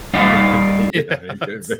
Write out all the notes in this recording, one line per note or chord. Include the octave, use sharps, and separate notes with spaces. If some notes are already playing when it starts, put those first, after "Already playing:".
G3 D#4 D5 D#5 F5